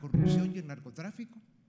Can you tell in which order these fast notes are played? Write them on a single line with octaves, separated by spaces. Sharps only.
E3 D#3 F#3